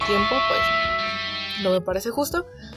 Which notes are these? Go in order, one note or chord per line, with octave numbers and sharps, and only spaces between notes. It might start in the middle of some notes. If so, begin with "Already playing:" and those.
F4 A4 E5 C#6
G3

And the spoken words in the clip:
tiempo, pues no me parece justo.